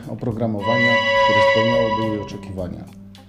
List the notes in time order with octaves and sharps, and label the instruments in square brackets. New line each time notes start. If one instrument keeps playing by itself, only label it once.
[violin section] C#5 B5